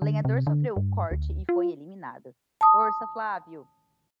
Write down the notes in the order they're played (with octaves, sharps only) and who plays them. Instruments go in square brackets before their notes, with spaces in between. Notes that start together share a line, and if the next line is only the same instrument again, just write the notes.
[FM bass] D3
C3
D3
G2
D2
F4
[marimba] A5 D#6